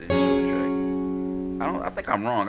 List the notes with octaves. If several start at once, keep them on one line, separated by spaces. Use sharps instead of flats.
F#3 C#4 G#4 C#5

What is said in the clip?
It didn't show the track. I don't. I think I'm wrong.